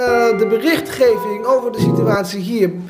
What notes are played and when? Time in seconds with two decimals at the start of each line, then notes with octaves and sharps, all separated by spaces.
0.07 G4 F5
1.07 B4
1.78 C3 E3 F#3 A#3 F4 G#4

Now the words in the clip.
de berichtgeving over de situatie hier